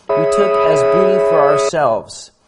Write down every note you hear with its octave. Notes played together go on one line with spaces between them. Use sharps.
G#4 C#5 E5 B5 D#6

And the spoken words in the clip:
we took as booty for ourselves.